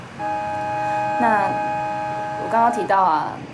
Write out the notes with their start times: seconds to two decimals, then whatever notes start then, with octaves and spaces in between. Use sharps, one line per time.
0.19 D#4 G#5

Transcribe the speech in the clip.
那我刚刚提到啊，